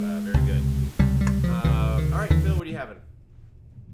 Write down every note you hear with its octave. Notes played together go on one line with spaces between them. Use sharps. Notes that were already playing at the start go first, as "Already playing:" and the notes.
Already playing: G#3
C#2 C3
C#2 C3 G3
G3
F3
C#2 C3 E3
D#3
D#2 D3 E3